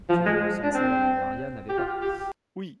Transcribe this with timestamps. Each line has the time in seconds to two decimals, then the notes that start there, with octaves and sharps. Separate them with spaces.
0.09 F3
0.25 G#3
0.63 D4
0.74 C4
1.69 G4
1.78 F4
2.02 G4